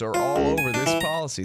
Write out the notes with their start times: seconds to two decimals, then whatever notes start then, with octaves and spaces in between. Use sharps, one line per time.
0.14 F4
0.36 C#2
0.58 G#5
0.74 D4
0.86 E3
1.01 A#5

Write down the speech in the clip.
are all over this policy.